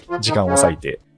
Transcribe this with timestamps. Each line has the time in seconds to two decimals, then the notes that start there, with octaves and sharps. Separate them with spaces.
0.10 F3 F4
0.28 D#3 D#4
0.47 C#3 C#4